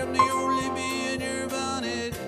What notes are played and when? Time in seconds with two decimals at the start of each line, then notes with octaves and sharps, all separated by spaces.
0.19 C6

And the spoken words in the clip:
I'm the only bee in your bonnet.